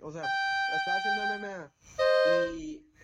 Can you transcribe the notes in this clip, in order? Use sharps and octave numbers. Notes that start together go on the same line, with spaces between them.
G5
C5 D#5